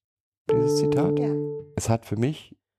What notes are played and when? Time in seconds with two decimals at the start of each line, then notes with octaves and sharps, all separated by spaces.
0.49 D3 A4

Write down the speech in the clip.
dieses Zitat. Ja. Es hat für mich